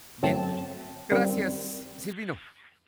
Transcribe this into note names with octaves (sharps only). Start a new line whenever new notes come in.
G1 F#2 F#3 A3 C4 A5
F#2 D#3 G3 C4